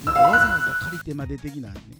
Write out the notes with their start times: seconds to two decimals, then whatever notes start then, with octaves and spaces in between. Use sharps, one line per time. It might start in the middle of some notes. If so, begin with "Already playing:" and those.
0.07 E6
0.16 F5
0.24 B5
0.33 F#6